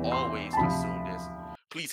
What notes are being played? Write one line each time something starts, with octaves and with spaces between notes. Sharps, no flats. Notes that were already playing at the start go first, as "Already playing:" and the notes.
Already playing: E2 C3 E3
C6
A5
D2 C3 F3 B5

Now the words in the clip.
always consumed this please